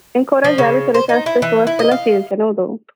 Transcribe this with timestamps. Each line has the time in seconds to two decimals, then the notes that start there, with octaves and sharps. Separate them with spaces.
0.44 F3
0.58 C#3
0.94 C5
1.09 D#4
1.26 E4
1.42 E3
1.67 E4
1.79 D#5
1.91 F5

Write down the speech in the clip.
encorajar o interesse das pessoas pela ciência não do,